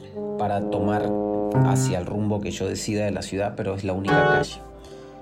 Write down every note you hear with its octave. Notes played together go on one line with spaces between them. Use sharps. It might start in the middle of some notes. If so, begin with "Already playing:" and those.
G#3
G#2
C3
D3 E3 G#3 F#4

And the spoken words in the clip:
para tomar hacia el rumbo que yo decida de la ciudad, pero es la única calle.